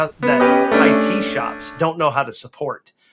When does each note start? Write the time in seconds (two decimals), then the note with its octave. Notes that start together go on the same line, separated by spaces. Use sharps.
0.23 B3
0.40 C#4 G4 B4 D#5
0.72 A3 C#4 D4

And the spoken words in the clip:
that IT shops don't know how to support.